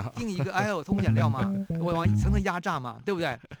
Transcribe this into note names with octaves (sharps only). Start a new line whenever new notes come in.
G3
A2
G3
E3
E3
G#2
C2